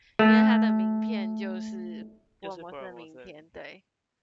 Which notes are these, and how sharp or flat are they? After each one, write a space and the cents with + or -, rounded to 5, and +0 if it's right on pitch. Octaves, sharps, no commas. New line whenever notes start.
A3 -15